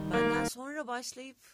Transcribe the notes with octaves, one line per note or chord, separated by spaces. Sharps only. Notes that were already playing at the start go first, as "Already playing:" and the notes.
Already playing: D#3 G3 D#4
A#3